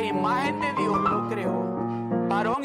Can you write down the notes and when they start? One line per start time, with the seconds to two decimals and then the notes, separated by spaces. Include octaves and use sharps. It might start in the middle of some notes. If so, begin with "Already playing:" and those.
Already playing: G2 A5
0.10 D3 F#3
0.44 G#2 A#5
0.61 B5
0.77 D#3 G3 C6
0.94 D6
1.06 E6
1.11 A#2 D#6
1.43 F#3 A#3
1.77 A#2
2.11 F3 A#3